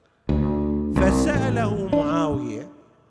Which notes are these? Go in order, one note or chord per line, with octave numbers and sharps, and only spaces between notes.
D2
C2
A1
D4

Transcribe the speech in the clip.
فسأله معاوية